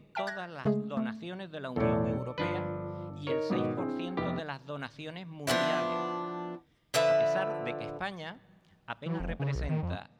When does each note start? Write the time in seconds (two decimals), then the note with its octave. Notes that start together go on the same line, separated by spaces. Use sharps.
0.15 E5 G5 A5 F6
0.27 F#6 G#6 A#6
0.65 C#3 G#3 A3 G#4
0.97 A3
1.76 B1 E2 A2 A4 C#5 D5 C#7
2.38 G1 F3 D4 B4
3.27 D#4 A#4 C#5
3.50 G#2 B2 D#3 D6
3.77 C4 D4 E4 G#4
4.17 F1 B3 G4 E5
5.47 F3 B3 D4 E4
6.94 D3 F3 B4 E5
9.06 E3
9.20 F1
9.40 C#3
9.55 B1
9.69 D#3
9.83 F2